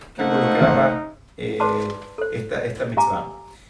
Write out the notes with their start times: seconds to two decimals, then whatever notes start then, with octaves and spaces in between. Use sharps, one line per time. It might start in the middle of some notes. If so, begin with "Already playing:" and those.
0.19 A3 A#3 D#4 C5 F#5
1.60 B4 C5 D5 A5 C6 D6
2.18 A4 C5
2.97 G4 F5 G#5 A#5 D6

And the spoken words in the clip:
que involucraba eh, esta, esta mitzvah.